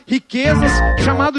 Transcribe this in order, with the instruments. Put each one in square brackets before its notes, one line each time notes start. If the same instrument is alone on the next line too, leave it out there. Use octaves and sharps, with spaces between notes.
[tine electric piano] E2 G#2 A3 [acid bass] D3
[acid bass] A#1 [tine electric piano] C5 A6 A#6
[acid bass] F#2 [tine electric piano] A#4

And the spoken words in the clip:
riquezas, chamado